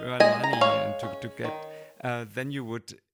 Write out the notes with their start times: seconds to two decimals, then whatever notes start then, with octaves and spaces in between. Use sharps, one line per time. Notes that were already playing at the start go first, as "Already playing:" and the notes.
Already playing: D#4
0.20 G#3 D#5 G#5
0.43 A#5
0.53 G#5
0.61 G#3 C#5 F5
1.03 C#4
1.44 D#3